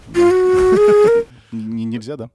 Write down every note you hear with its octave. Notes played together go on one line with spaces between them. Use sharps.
F4
F#4
G#4
A#4